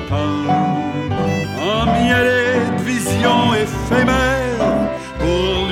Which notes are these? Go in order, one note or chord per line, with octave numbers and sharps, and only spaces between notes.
G2 D#3 F#3 F#5
G2 D#3 F#3 B3
B2 F#3 A#3 D4 D#5 F5
B2 F#3 A#3 D4
B2 F#3 A#3 D4 D#5 F5
B2 F#3 A#3 D4
C#3 E3 G#3 B3 D4 D5 E5